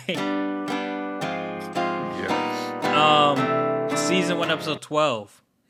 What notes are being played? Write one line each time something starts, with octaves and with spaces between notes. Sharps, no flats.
G3 B3 D4
G3 B3 D4
G#2 F3 G#3 C4 F4
G#2 F3 G#3 C4 F4
A#2 G3 B3 D#4
A#2 G3 B3 D#4
C3 E3 A3 D4
C3 E3 A3 D4
G#2 F3 G#3